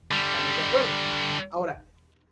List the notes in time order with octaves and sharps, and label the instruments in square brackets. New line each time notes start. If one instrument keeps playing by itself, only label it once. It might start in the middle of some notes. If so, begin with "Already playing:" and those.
[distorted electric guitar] D3 G3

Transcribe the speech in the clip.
¿Estamos de acuerdo? Ahora,